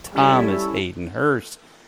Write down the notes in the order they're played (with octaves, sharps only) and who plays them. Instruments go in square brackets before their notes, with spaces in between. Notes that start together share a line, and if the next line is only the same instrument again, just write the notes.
[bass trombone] G3 [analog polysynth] C#4 E4 A4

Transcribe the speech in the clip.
Thomas, Hayden Hurst,